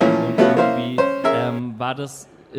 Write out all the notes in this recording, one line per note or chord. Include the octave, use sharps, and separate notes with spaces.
A#2 E3 F3 A3 C#4
G3 A3 B3 C#4 F4 F#4
A#3 C#4 E4 C5 F5
C#4 C5
C#4 G#4 A#4 E5